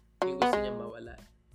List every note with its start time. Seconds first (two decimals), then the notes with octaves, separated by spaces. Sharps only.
0.22 F#3
0.42 B3
0.53 G#3